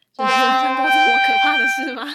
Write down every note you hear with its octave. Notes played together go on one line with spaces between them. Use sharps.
C4
G5